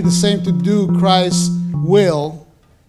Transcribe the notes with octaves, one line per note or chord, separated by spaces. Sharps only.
F3
F3
F3
F3
D3